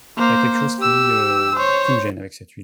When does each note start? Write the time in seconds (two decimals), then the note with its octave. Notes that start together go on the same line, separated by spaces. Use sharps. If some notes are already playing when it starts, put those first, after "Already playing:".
0.18 A#3 C5
0.80 G4 E6
1.56 C5 C#5